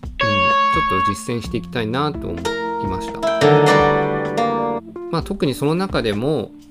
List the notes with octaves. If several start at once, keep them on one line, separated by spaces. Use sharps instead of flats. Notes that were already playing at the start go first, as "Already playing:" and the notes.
C#5
A#4 A#5
E4 G5
D3 D#3 F#3 D#4 D#5
G3 F#4 B4 D5 A#5 C6
A#3